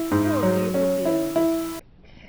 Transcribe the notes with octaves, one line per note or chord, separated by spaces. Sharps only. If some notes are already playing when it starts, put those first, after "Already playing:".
Already playing: E4
G#2
F#3
C#4
E4
E4